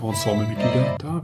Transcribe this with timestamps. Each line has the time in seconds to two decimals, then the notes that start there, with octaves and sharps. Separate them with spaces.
0.10 E4 B6
0.55 G3 A#3 E4 C5 D5 D#5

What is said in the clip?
Ensemble-Mitglieder da